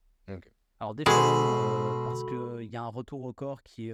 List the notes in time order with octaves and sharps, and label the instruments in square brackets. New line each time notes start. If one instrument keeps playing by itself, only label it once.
[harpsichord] B2 C5 [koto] G#3 [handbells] F#4 A4 B5